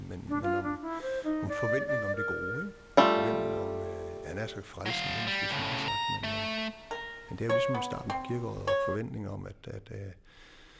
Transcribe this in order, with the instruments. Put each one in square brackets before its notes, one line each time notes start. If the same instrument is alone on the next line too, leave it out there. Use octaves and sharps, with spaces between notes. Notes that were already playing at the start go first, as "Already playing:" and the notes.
[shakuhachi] D4
F4
D4
E4
C5
D#4
D5
D5
A#4
[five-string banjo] G3 A3 F4
[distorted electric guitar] F#3 F5
G3
A2 C#3
A#5
A3
[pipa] A#4
C#5
B3
C4
C#5